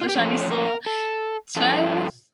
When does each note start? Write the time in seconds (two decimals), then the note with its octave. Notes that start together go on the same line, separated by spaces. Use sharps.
0.01 F4
0.09 G4
0.15 F2 C#3 F3 A3 C#4 A4
0.41 C#5
0.51 A#4
0.86 A4
1.56 G2 F3 C#4 E4 A4